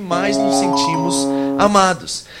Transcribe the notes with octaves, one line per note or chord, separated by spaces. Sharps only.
C#3 E5
E5
F5
G5
A5
B5
B5
C#3 A#5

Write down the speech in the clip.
mais nos sentimos amados.